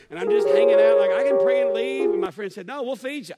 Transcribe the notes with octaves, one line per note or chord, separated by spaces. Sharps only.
A#4
F4 G#4
G4 A#4
C#5
G#4 C5
G#4 C5
A#4 C#5
A#4 C#5
A#4 C#5
A#4 C#5
A#4 C#5
G4 A#4
F4 G#4